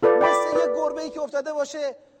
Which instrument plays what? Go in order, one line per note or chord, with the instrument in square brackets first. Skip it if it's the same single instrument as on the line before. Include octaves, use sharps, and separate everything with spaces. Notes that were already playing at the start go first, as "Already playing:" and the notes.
[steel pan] F4 A4 B4 D5
D5 G5 B5 D6
B4 D5